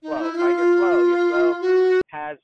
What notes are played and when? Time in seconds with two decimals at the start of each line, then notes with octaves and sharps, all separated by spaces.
0.03 D#4
0.20 E4
0.33 E4
0.38 F4
0.56 F4
1.61 F#4